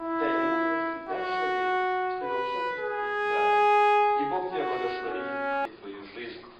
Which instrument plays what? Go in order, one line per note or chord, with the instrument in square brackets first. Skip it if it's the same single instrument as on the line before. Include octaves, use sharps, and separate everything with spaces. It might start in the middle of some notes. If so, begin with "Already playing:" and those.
Already playing: [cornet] E4
F#4
B4
G#4
F#4
C#4